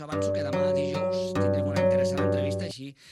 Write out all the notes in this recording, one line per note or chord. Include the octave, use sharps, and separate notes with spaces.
G2
F#3
F#3
G2
F#3
G2